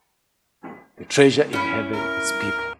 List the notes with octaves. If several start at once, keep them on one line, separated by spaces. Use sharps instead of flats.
C#4 E4
A#4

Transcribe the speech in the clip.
The treasure in heaven is people.